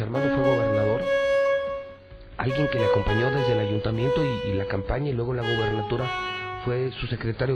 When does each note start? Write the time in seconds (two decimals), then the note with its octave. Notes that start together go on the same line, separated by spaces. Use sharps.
0.15 C#4
0.44 C#5
0.74 C#5
1.03 C#5
2.50 C#5
2.79 B4
3.08 G#4
3.37 B4
3.96 B4
5.42 G#4
6.01 F#4